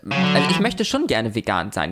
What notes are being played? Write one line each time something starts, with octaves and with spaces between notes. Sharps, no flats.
C#3 F#3
D3
D3
E3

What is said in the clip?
also ich möchte schon gerne vegan sein.